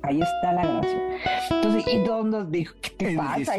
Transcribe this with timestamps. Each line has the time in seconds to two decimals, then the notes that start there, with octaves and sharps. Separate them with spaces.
0.21 F5
0.63 E4
0.83 F#4
1.26 F#5
1.51 E4
1.87 B4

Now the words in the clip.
Ahí está la grabación. Entonces, y todos nos dijo, ¿qué te pasa?